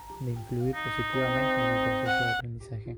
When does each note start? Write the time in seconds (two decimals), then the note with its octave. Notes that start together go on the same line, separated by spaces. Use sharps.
0.75 D#4
1.16 C4
2.06 F#5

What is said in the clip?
de influir positivamente en el proceso de aprendizaje